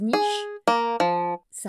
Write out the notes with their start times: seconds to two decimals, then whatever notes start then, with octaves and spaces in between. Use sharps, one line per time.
0.13 G#4
0.67 A#3
1.00 F3